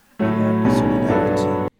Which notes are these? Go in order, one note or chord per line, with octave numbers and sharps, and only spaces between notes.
A2 F#3 A3
B1 B2 G3 C#4
G2 F#3 B3 D4 A4